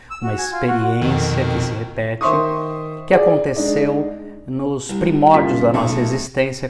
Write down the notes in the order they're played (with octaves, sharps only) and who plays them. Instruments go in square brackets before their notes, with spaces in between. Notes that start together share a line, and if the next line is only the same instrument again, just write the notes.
[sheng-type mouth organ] E6
F#4
G#5
F4
F#4
[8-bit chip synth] F2 B2 D#3
[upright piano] D#3 C5 E5 C6 C#6 D#6
G#4 D5
G#3 D4 D#4
[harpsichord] C2
[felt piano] F#1 F4 B6
[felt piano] B1 [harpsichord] G#3 A3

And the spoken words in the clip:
uma experiência que se repete, que aconteceu nos primórdios da nossa existência,